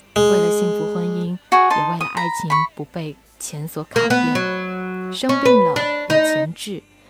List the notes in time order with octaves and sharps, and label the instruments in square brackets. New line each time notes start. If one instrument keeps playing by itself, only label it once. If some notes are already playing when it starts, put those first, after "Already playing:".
[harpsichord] G#3
[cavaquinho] F#4 G#4
D#4 A5 C6
D#6
A#5 B5
B5 C#6
[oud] A#3
B3
F#3
C#4
B4
D4
D#4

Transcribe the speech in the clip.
为了幸福婚姻，也为了爱情不被钱所考验，生病了有钱治，